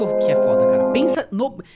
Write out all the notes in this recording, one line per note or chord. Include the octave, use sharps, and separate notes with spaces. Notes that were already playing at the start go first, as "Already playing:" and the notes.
Already playing: F3 G#3 C5
B3
F4
C3
B3 F4
G#4
F3
D5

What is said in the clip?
eu- que é foda, cara. Pensa no.